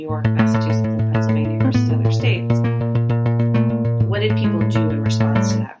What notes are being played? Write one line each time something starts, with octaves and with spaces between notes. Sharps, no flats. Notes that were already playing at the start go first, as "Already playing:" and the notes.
A2
A2
A2 A3
A2
A2
A2
A2
A2
A2
A2
A2 C4
A2 B3
A2
A2
A#2
A#2
A#2
A#2 A#3
A#2
A#2
A#2
A#2
A#2
A#2 A3
A#2
A#2
A2
A2
A2
A2 G#3
A2
A2
A2
A2
A2
A2 G3
A2